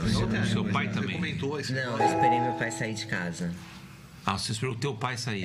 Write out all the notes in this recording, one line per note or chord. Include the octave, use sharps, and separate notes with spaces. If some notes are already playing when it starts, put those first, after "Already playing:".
A2 F#3
E4 B4 G#5 A5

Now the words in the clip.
É outra Seu pai Você também. comentou esse Não, eu esperei meu pai sair de casa. Ah, você esperou o teu pai sair.